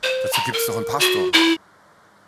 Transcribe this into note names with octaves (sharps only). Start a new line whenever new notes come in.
C5
A#5
A#4
F#4
E4